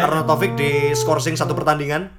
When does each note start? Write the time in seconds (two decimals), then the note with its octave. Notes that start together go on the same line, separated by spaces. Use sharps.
0.20 B2 A#3
0.71 A4
1.40 F3